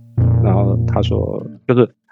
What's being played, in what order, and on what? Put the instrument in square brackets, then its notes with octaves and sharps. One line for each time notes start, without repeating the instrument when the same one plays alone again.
[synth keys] F2 A#2